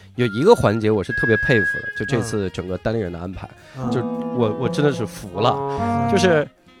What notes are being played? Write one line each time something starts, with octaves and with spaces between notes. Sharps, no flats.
F6
G#6
E3 A#3 B3
F3
C#3
G2 A#3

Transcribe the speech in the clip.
有一个环节我是特别佩服的，就这次整个单立人的安排，嗯就我我真的是服了，嗯就是